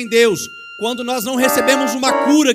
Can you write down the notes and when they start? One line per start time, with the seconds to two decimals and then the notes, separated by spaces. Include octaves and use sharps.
0.05 F6
1.41 D4 D#4 G4 F5 A5
2.06 C#4 D4 E4 A#4 C#5 B5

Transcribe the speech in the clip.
em Deus quando nós não recebemos uma cura